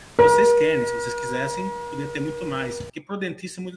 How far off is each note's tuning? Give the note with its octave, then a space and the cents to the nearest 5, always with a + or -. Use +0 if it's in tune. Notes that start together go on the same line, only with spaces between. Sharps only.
A#4 +40